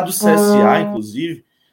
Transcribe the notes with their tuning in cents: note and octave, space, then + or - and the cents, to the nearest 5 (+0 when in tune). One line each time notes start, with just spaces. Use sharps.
G#3 -15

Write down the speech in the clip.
do CSA, inclusive,